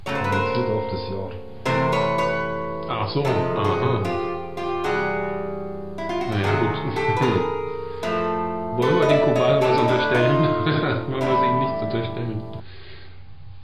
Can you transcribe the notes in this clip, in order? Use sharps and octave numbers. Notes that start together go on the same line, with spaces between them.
C#3 F#3 A3 C#5
C5
B4
A#4 C5
C3 E3 A3 A#4 C5
B4 C#5
B4 C#5
C3 F3 G#3 A4
F#4 G#4
F4 G4
F4 G4
C3 E3 G3 F#4 G#4
E4
F4
F#4
G4
C3 D#3 F#3 A3 F#4 G#4
G4 A4
B4
G#4 A#4
A2 F3 A3
A4 B4
D#5
D5 E5
C#5 D#5
A2 E3 A3 G4 A4
D#4
D4 E4
D#4 F4
A2 E3 G3 D4 E4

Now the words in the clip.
Limitiert auf das Jahr. Ach so, aha. Naja, gut. Wollen wir den Kubanern was unterstellen? Wollen wir sie ihnen nichts unterstellen?